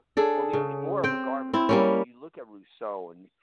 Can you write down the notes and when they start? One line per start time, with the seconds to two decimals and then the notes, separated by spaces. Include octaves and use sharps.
0.17 D4 G#4 A4
0.53 C#3
1.04 C4 G5
1.53 C4 E4
1.69 G3 A#3 C#4